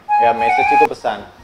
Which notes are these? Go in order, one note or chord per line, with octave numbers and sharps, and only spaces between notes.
G#5
G#5
F#5
G5
G#5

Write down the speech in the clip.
ya message itu pesan.